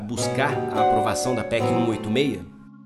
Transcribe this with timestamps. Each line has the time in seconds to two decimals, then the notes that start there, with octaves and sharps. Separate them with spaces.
0.17 B2 C#4
0.49 D#2 F#4 G4
0.75 D4 F#4 C5 F#5
1.25 C#5
1.59 E3 F#3 A3 B3 C4 F#4
1.92 A3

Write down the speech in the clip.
buscar a aprovação da PEC 186?